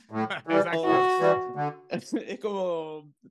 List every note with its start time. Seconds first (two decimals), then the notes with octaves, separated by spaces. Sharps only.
0.11 A2
0.47 E3 G3
0.83 A2 F#4
1.19 E3 G3
1.56 D3